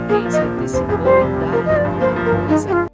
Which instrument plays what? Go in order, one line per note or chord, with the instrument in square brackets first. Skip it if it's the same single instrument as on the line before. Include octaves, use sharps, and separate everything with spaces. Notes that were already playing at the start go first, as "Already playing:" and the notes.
Already playing: [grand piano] A#1 A#2 F3
[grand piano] A#3 [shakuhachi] G#4
[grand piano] F3
[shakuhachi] D#5
[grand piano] A#1
C3
[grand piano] F1 [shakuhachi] C5
[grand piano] F2 [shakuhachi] G#4
[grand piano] G3 [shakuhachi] C5
[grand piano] C3
F1
[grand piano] F3 [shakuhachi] A#4
[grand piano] G1 [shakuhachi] D#5
[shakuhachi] D5
[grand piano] G2
[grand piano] A#3 [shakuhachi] C5
[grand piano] F3
[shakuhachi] A#4
[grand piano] G1
[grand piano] G#3 [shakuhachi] D#4
[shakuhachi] G4
F4